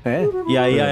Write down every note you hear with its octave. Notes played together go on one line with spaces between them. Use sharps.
G#4
F#4
E4
F#4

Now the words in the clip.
É? E aí é.